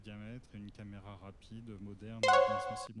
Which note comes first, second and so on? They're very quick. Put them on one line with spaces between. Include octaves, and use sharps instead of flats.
C5 F#5 C#5